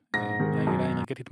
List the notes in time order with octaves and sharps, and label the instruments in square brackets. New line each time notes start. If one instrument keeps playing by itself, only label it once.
[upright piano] G#2 A#6
D#3 G#3
F#2